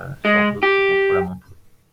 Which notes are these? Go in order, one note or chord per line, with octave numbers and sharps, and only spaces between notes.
G#3
G4